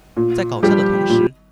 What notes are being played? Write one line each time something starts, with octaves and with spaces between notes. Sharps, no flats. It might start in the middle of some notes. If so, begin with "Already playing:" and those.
A#2
F3 G3 G4
A#2